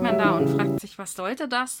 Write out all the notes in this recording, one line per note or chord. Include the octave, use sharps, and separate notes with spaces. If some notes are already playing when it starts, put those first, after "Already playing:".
Already playing: F#3
G3 E5
E3
C#3
G3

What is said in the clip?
man da und fragt sich, was sollte das?